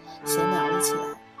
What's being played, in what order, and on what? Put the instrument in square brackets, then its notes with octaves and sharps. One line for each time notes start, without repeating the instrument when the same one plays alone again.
[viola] D3 A4